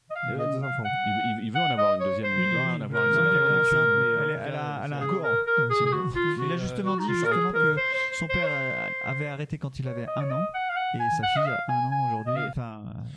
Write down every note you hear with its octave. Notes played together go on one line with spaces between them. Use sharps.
D#5
F5
D#5
F5
F#5
F#5
D#5
C#5
C5
A#4
G#4
A#4
A#4
G#4
G#4
F#4
F4
F#4
F#4
D#4
F4
A#4
G#4
A#4
C5
C5
C5
C5
C#5
C5
C#5
D#5
C#5
D#5
F#5
F5
F#5
G#5
F#5
D#5
F5
G#5
G#5
D#5
F5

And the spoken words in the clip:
Il a deux enfants. Il, veut- il veut- il veut en avoir une deuxième ou Une, il veut en avoir une deuxième. Elle est enceinte, mais, euh, Elle, est- elle a, elle a un Encore, décidément. Mais il a Mais, justement euh, dit justement que son père euh, avait arrêté quand il avait un an et sa fille a un an aujourd'hui. Et- Enfin, euh,